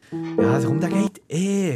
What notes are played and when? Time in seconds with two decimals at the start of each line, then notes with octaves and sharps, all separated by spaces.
0.12 E3
0.38 G3 A#3 E4 A#4
0.65 E3
0.92 G3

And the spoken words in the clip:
Ja, also komm, der geht eh.